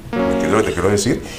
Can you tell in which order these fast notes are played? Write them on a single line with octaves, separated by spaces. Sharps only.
A#3 F#3 C#4